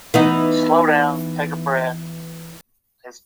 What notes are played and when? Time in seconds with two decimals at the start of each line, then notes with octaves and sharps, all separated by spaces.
0.14 E3 B3 D#4